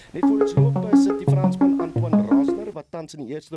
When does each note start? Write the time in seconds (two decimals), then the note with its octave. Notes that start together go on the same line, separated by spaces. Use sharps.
0.23 C#4
0.41 G#4
0.57 C#3
0.76 F#3
0.93 C#4
1.10 G#4
1.28 C#3
1.44 F#3
1.61 C#4
1.80 F4
1.96 A#2
2.13 G#3
2.31 C#4
2.48 F4